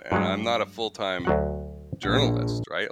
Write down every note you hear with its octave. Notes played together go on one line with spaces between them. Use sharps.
G2 F#3 G#3
D2 F#3 F#5
A#1 F#5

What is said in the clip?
and I'm not a full time journalist, right?